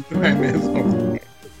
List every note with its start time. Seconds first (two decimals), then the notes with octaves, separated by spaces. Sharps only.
0.14 F#3
0.23 G3
0.31 A#3
0.40 B3 G4
0.56 A#3
0.62 D4
0.74 A#3
0.85 A#2 G3
0.91 F#3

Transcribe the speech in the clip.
对，没错。